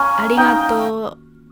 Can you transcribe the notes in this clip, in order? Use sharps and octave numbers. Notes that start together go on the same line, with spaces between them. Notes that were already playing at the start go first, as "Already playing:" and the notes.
Already playing: A#3 C#4 G#5
D#4 G5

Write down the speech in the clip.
ありがと